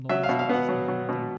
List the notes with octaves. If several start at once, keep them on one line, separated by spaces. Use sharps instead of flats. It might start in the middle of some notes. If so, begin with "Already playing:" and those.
F#3 E5
F5
B2
F5
B3 F#5
F#3
F#3
B2